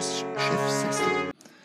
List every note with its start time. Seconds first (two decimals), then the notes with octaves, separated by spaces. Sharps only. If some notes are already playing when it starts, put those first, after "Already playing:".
Already playing: C#3 F#3 A3
0.35 C#3 G#3
0.96 F#2 D3 F#3 G#4